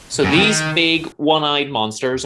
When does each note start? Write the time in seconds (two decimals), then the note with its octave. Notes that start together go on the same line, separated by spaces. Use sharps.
0.24 F#2
0.30 C#3
0.36 F2
0.41 D#3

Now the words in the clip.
So these big one-eyed monsters.